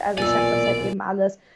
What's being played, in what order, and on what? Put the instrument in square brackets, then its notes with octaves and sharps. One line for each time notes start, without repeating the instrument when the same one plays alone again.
[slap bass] B1 E2 [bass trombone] A#2 [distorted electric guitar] D5 [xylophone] G#5 E6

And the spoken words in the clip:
Also ich habe das halt eben alles